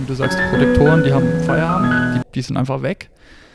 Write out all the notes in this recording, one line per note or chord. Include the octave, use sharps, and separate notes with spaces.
F#3 G#6
A6
B3 G#6
C#3 F#6
E2 G#6
E4 F#6
D#6
B2 G#6
F#6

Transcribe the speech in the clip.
Wie du sagst, die Protektoren, die haben Feierabend, die, die sind einfach weg